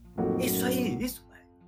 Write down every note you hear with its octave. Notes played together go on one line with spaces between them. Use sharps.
F2 A2 F#3 A#3 D#4 F#4
F#2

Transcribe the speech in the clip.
isso aí, isso,